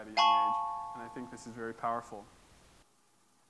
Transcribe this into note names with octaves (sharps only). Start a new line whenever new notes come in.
F5 G#5 A5 B5 C#6